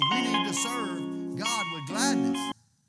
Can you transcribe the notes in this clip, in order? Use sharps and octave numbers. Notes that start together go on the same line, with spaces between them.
C6
F3 G#3 C#4 F#5 A#5
G#5 C6
A#5 C#6
A#5 C#6
F#3 A#3 C#4
G#5 C6